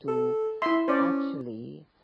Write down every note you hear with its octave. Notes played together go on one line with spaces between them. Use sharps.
A4
E4 E5 C6
C#4 C5 D5